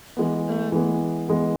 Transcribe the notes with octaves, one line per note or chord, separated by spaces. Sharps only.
E3 G#3 B3
E3 G#3 B3
E3 G#3 B3